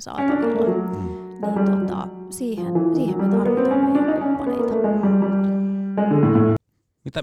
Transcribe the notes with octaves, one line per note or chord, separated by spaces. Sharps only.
C#4
D4
A#3
A3
F#3
G#3
G3
F#3
F3
E3
D#3
F#3
G3
A#3
B3
C4
C#4
C#4
D4
D#4
C#4
C#4
B3
A#3
A3
G#3
G3
G3
G#3
D3
A2
A2